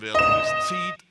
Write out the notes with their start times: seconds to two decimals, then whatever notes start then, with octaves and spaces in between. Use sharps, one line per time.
0.15 D#5 E7